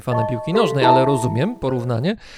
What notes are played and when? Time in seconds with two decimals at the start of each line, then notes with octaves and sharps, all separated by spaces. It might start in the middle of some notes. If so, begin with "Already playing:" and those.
0.12 D#5 A5 C#6
0.54 G4 A4 F5 C6
0.82 E4 G#4 E5 F#5 A5 A#5
1.69 C5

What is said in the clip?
fanem piłki nożnej, ale rozumiem porównanie,